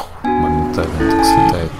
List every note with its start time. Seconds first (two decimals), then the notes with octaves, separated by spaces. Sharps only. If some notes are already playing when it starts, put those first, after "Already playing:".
0.24 B3 D4 F#4 G#5
0.99 C#4 E4 A4
1.09 A5
1.19 G#5
1.28 A5
1.38 G#5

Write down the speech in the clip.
моментально так слетает.